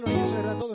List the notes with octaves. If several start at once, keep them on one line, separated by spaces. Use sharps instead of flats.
G#2 G#3 B3 D#4
F#4
D#4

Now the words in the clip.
los niños se les da todo,